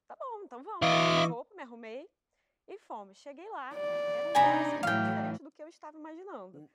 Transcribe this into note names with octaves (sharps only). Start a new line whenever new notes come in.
E3 E4 D#5 F5 C#6 D6
D5
C3 D4 D#4 G#5 A#5 B5
A2 E3 F#3 F5 G5